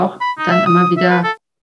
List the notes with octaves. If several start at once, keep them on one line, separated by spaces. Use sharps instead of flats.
B5
D#4
E5
D#6
E5
B4
A4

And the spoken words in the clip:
auch dann immer wieder